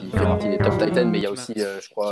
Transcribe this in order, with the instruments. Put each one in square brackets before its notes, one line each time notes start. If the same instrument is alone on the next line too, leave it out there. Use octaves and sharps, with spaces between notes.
[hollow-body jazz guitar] A3
[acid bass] G2
[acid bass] F#2 [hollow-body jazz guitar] G#3
[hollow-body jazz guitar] G#3
[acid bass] G#2 [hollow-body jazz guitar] G3
[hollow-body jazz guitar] F3
E3
F#3
F3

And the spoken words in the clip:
fait partie des top Titans, mais il y a aussi, euh, je crois.